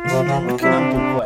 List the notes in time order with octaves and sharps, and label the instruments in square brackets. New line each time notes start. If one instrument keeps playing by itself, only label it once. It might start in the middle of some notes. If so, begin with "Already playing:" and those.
Already playing: [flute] F4
[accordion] C3
C#3
B2
[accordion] C3 [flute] E4
[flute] D4
D4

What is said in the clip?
嗯，可能不会。